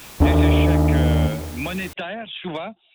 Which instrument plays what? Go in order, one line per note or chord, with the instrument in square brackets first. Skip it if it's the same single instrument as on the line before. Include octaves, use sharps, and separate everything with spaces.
[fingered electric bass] D#2 D4